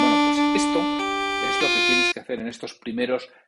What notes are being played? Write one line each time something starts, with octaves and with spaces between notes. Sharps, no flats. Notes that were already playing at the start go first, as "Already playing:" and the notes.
Already playing: D4
D4
G4
F4